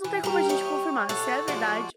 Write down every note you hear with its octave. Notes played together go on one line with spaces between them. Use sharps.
E3
G3 G4 A#4
G4 C#5 D#5
A4 C#5 F#5
F3 G#3 F#4 D5